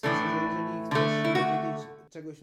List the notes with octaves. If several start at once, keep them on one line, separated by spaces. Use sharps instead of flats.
A2 E3 A3 D4
D3 A3
E4
F#4